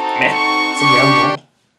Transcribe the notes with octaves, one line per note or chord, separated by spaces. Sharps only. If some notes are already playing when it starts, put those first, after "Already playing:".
Already playing: C4 D#4 F#4 A4
C#6
D4 G4 C#6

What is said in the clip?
med ett så ble han var.